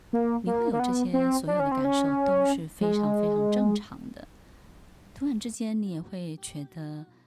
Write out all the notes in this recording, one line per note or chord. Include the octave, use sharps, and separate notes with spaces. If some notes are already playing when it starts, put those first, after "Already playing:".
A#3
A#3
A#3
B3
C4
D4
C#4
C4
C#4
G#3